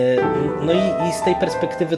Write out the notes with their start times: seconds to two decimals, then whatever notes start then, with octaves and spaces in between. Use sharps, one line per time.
0.18 G4
0.22 E2 D#3 F#3 A4
0.48 B4
0.69 E5
0.74 D#5
1.00 A5
1.22 A5
1.27 G5
1.48 B4
1.53 C5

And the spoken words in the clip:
No i, i z tej perspektywy